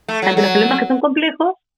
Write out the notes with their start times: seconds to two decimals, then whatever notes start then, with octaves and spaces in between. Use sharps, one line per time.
0.08 A3
0.22 F#3
0.37 F#3